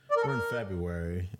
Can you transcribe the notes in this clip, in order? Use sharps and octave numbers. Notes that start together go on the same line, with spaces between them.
D5
A#4
A4
A#4